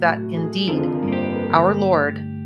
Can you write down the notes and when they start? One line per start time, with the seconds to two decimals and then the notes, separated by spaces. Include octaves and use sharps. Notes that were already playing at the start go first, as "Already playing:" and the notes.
Already playing: A2 F#3
0.08 F#4
0.37 G#4
0.67 F2 D3 F3 A#4
1.11 C5
1.23 B4
1.35 A#4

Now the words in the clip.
that indeed our Lord,